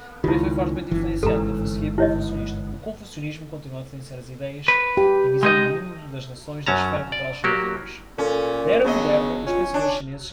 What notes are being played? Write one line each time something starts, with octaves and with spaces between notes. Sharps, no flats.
C#2 D#3 E4 F4
G1 E3
G1 G#2 E3 A4 A#5
E4 C#5 D#5
B4
G4
G#3 D#4 D#5
F#2 F#3 C#4 A5 A#5
D5
F#3 A#3 F#4 G4
A#2 C#4 A4
A#4
G2 C#3 F#3 B3 D#5
C#4 F4
D4 C#5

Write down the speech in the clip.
também foi fortemente influenciado pela filosofia confucionista. O confucionismo continua a influenciar as ideias e visão do mundo das nações da esfera cultural chinesa hoje. Na era moderna, os pensadores chineses